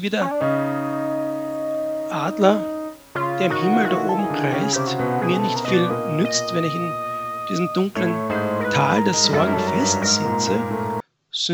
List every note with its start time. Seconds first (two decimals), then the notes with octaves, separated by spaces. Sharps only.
0.21 C#4
0.31 D4
0.41 C#3 C#4 D#4
3.15 C#3 C#4 F4
3.50 D#3 D#4 F#4
3.73 F4
3.85 E3 E4 F#4
4.09 A4
4.19 G#4
4.24 D#4
4.30 D3 D4
4.52 C#3 C#4 G4
4.63 G#4
4.73 C3 C4 G4
4.87 F#4
4.99 B2 B3
5.21 G#4
5.39 A4
5.56 A#4
5.65 B2 B3 D#5
5.74 D5
5.89 A#2 A#3 D#5
6.25 D#5
7.95 A2 A3 C#5
8.30 G#2 G#3 C5
8.60 A#4
8.65 B4
8.98 A#4
9.13 G#3
9.24 G3
9.33 F#2 F#3 A4
9.44 G3 A#4
9.53 F#2 F#3 A4
9.68 A#4
9.79 G2 G3
9.97 G3
10.02 G#2 G#3 A#4
10.24 A#2 A#3
10.47 A#2 A#3
10.71 A2 A3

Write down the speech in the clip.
wie der Adler, der im Himmel da oben kreist, mir nicht viel nützt, wenn ich in diesem dunklen Tal der Sorgen festsitze, so